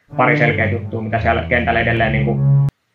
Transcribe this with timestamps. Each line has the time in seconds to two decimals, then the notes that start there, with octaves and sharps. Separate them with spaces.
0.11 D3
0.50 G2
0.79 A2
1.15 E2
1.65 A#1
2.00 C#2
2.36 C#3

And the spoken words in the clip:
pari selkeä juttua, mitä siellä kentällä edelleen niin kuin